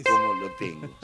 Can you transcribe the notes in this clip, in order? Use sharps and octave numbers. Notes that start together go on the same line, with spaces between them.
C5